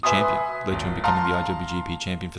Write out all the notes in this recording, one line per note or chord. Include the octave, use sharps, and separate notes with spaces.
B4 E5 G#5 C6 D#6
G#1
F5 A5 A#5 C6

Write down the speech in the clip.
champion led to him becoming the IWGP champion for